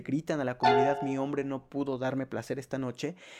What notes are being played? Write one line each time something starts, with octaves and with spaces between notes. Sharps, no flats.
G#4 F5 F#5 A5